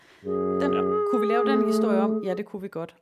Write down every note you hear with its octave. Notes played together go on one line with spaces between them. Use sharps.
F#2 G#4
A3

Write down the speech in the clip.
Den, ja. Kunne vi lave den historie om? Ja, det kunne vi godt.